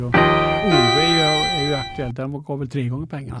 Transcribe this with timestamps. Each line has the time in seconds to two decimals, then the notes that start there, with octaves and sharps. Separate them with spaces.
0.14 D#2 D#3 F3 G4 D#5 G5
0.71 F4 F#4 B6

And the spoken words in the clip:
Och Ove är ju, är ju aktuellt, den gav väl tre gånger pengarna.